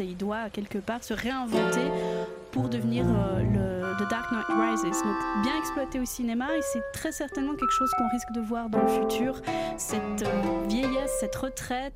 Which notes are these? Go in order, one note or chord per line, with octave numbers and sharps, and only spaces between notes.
F3 F#3 A3 D#4 F#4 D5
B2
A#1 F3
A#1 G2
F4 D6 F#6
E4 G5 C#6
C4 G4 A5
C#5
A6
G4
E6
F#5
A3 C4 G4
D2 E4 F#4
F#2 G#3
F3 G3 C4
G3 E4
C5 D5